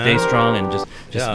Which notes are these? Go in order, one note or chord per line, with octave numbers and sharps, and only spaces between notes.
B3 D4 G4 A#4 C5